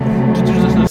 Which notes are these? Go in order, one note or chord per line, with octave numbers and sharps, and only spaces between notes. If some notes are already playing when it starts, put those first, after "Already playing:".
Already playing: D2 C3 F#3 A3